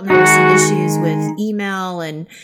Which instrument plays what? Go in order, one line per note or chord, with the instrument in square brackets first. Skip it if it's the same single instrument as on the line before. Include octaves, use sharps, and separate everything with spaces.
[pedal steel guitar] D#3 G#3 D#4 [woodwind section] F#4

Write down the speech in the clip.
And there were some issues with email and